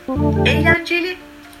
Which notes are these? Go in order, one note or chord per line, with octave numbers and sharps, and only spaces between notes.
C4
F2 D3 A3 D4
G4
F4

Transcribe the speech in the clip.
eğlenceli,